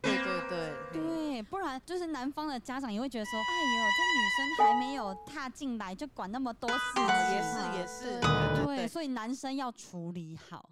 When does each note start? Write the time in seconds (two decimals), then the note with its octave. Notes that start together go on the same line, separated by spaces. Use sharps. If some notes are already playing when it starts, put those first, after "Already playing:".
0.04 A#3 C4 B4
3.27 B5
4.59 A4 G#5
6.68 B4 D#6 G6 G#6
6.96 G4 C6 A#6
7.08 A3 B4 F#5
8.22 D#1 D2 B4 D#6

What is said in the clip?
对对对对，不然就是男方的家长也会觉得说，哎呦，这女生还没有踏进来就管那么多事情，哦、也是也是，对、啊、对，对，对，所以男生要处理好。